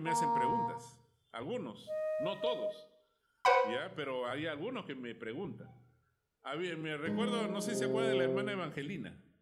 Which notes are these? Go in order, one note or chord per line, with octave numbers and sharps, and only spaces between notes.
A#3
D#5
B4 C5 F#5 B5
F3 G#3 D#4
C3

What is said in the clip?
me hacen preguntas, algunos, no todos, ya, pero hay algunos que me preguntan. Me recuerdo, no sé si se acuerdan de la hermana Evangelina.